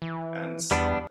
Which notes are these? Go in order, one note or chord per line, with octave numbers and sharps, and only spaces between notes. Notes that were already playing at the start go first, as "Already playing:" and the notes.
E3
E2 G3 B3 D4